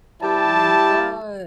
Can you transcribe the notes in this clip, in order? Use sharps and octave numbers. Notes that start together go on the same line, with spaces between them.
G3 E4 G4 A5